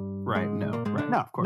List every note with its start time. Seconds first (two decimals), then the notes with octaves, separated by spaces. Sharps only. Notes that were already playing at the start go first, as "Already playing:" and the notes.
Already playing: G2 G3
0.35 G#2 G#3
0.73 A#2 A#3
0.85 G#2 G#3
0.98 D3 D4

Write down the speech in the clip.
Right? No. Right? No, Of course.